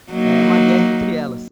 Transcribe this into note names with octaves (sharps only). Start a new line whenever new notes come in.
F#3 A#3 D#4